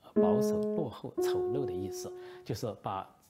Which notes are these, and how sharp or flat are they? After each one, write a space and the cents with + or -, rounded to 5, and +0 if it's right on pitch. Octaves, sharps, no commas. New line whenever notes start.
G#3 +30
F#4 -35